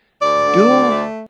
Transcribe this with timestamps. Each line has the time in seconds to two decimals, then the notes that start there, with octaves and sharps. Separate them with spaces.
0.21 D2 D5
0.44 D3
0.68 D2
0.91 A3